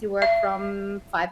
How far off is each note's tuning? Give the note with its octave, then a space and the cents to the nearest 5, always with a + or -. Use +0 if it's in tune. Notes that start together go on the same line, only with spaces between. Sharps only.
E5 +35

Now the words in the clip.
you work from five